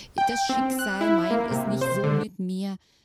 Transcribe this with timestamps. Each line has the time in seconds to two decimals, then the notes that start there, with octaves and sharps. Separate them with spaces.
0.18 G5
0.49 C4
0.79 F#6
1.01 E4
1.31 A#3
1.51 C3
1.81 C5
2.04 D3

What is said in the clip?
das Schicksal meint es nicht so mit mir,